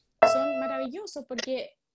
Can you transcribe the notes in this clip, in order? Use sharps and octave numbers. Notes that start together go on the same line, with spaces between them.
E5 E6